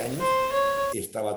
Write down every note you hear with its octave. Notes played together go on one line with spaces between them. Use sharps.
C5
C#5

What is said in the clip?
años. Estaba